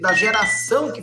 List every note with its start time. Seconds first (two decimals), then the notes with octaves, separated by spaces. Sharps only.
0.08 A#6
0.17 E7
0.25 C7
0.34 G7
0.42 B6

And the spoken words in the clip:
da geração que